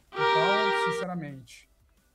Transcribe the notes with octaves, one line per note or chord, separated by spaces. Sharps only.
G4 A#4